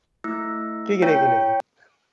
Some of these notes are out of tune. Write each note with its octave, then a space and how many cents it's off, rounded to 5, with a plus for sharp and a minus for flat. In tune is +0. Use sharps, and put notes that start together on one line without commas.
A3 +5 E4 +0 E6 +0
E4 +35 C#5 +0 G5 +0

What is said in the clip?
¿Qué quiere que le diga?